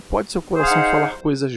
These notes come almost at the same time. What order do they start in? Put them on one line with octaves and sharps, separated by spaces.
C5 G#4 F5 F#5 D#4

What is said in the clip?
pode seu coração falar coisas